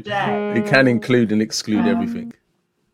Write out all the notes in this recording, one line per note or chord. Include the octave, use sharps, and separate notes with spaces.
G#3
A#3